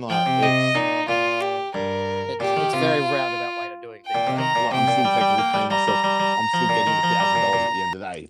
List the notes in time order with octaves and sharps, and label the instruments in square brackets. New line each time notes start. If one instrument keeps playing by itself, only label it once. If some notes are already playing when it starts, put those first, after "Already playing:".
[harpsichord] F3 [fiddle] G5
[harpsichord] C3
[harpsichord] C3 [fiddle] D#5
[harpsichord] A#2 [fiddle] D#4
[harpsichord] A#2 [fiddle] F4
[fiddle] G4
[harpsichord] G2 [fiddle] A#4
[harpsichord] A#2 [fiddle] G4
[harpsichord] D#3
[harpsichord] C3 [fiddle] F4
[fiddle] G5
[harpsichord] A#2
C3
[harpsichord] D#3 [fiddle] A#5
[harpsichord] A#2
[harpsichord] C3 [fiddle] G5
[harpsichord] A#2
G3
G3
A#3
G3
[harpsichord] G3 [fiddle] A#5
[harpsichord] G3
G3
G3
F3
A#2
D#3
F3
G3
A#2
A#2